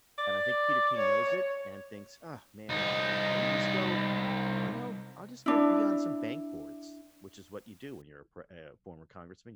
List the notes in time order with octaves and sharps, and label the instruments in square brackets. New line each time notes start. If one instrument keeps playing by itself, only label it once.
[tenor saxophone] D5
[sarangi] C#5
[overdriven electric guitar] C2 D#4
[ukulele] D4 E4